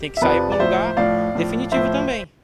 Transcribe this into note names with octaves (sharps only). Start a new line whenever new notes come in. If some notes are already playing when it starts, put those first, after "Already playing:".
Already playing: G4
E5
F2 C3 F3 B4 D5
D5
A2 F3 C5 E5
A2 F3 D5 F5
A2 F3
A2 F3 C5 E5